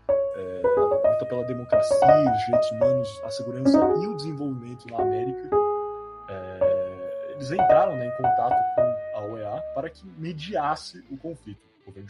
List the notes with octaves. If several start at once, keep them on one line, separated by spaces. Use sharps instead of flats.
C#5
B4
G#4
C#5
D#5
D#5
C#5
F#5
D#5
F#5
D#5
C#5
C#4
D#4
F#4
G#4
F#4
G#4
C#5
F#5
D#5
F#5
F#5
D#5